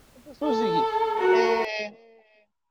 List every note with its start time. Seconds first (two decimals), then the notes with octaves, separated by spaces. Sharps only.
0.44 A4
1.18 F#4 A#4